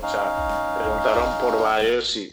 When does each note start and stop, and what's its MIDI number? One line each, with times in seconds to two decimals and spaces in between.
0.03 1.68 61
0.03 1.68 63
0.03 1.68 77